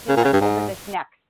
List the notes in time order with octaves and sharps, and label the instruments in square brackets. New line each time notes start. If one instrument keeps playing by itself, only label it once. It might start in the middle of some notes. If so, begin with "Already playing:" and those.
[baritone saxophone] C#3
A#2
C#3
G2
G#2